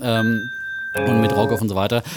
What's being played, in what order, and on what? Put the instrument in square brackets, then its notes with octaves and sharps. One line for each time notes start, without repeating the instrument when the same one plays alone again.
[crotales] G6
[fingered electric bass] G2 [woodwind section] C#3 [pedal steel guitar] C5 G#5 D6